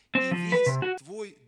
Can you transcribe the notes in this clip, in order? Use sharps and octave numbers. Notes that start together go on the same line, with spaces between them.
C4
F3
B4
C3
F#4